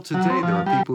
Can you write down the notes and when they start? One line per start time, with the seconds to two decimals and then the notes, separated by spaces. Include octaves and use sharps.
0.14 F#3
0.30 C4
0.43 F3
0.66 G3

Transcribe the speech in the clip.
today, there are people